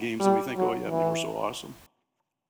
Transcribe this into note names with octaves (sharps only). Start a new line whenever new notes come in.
G3
F#3
E3